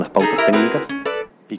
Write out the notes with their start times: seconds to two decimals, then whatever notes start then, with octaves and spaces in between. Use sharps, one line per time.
0.19 D#4 G#4 A4 G#5
0.38 E4 G4 A#4 E5
0.53 C4 E4 F#4 G#4 A#4 B4
0.89 C#4
1.05 A4 B4 D5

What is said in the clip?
las pautas técnicas y